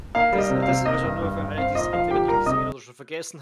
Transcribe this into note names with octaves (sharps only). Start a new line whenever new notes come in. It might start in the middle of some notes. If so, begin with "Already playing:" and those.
A#3 F5
G3
D#5
C3
F5
C3
A#3 D#5
G2
G2
G2
C4 F5
A#2 D#5
F3 F5
A#2 G4 G5
G3 A#4 A#5
C3 D#5 D#6